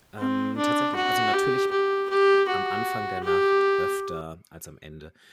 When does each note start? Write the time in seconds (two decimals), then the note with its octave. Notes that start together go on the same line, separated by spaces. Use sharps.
0.18 C4
0.57 D4
0.96 F#4
1.33 G4
1.71 G4
2.10 G4
2.48 F#4
3.23 G4